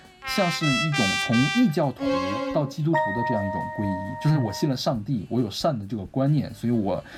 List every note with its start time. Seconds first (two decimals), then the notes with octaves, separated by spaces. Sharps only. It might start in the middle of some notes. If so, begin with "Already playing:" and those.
0.24 C4
0.62 E5
0.93 G4
1.32 G4
2.02 C#4 C5
2.93 D#5 A#5 A#6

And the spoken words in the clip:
像是一种从异教徒到基督徒的这样一种皈依，就是我信了上帝，我有善的这个观念，所以我